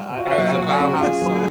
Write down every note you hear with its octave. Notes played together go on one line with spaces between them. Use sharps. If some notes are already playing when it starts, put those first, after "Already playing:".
F4 F#4
F#3
F#3
C#4
F4 G#4
F#3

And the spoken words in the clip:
I, It was a I- I Bauhaus song.